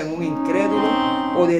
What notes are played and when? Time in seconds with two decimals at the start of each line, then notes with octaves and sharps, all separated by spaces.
0.18 C#4 D#4
0.71 C4 C6